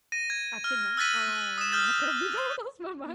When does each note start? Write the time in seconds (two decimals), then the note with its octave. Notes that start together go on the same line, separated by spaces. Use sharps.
0.12 A#6 D#7
0.30 G#6
0.64 F6
0.97 E6 F#6 A6 B6 D#7
1.58 D#6 E7
1.72 D#6 F6 G6 A6